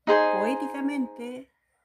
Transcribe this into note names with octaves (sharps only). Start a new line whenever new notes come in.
D#4 G#4 C5 G#5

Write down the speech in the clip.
poéticamente